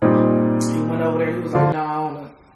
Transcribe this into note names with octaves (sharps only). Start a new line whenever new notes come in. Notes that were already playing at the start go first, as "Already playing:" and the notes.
A#2 G3 C4 D#4
D3 F3 D4 F4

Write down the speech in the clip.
He went over there. He was like, "No, I want to."